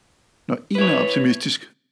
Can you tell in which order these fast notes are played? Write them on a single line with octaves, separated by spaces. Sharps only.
B4 E4 C#5